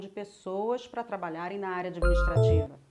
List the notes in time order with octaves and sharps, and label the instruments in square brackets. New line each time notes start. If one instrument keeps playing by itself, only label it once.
[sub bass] G1 [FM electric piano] C5 D#6 F6
[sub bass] A#2 [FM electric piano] A4 E5
[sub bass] F2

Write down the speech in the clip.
de pessoas para trabalharem na área administrativa.